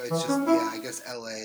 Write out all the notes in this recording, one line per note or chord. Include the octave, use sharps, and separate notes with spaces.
E3
C#4
E4